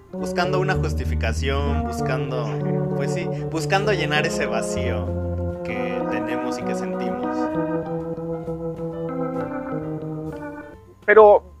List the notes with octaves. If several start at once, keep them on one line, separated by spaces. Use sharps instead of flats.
F#3
D3
D#2
D#2
D#2
A#3
D3
D3
F#3
D3
D3
D3
F3
G#3
F3
F2
F3
F3
B3
D#4
B3
F#3
B3
D#4
E3
E3
E3
E3
E3
C4
D4
D#3
D#3
D4